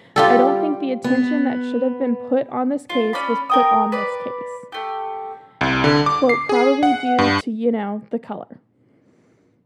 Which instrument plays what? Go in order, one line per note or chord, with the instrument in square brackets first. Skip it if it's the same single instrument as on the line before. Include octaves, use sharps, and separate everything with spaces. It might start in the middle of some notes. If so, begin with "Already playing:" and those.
[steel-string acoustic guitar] G3 [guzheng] F4 G4 A4
[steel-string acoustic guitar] B3
[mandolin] F4
C#4 D5 B5
A#4 G5 D#6
B4 D5
A3 G4
[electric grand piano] C2
D3
D6
C7
G#4
F#5
G2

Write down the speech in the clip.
I don't think the attention that should have been put on this case was put on this case. Quote, probably due to, you know, the color.